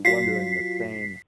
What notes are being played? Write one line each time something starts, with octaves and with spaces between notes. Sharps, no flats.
F#3 F4 B6 C7